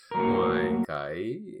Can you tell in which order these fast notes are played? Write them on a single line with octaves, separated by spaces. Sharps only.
A#4 F#3 A3 F#4 A#3